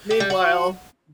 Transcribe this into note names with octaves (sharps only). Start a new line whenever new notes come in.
G4
G3
F#4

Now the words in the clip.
Meanwhile,